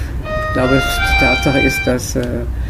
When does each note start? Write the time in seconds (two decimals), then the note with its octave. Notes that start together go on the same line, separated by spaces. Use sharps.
0.24 D#5
0.61 F5
0.99 G5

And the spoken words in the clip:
ich glaube, die Tatsache ist, dass äh,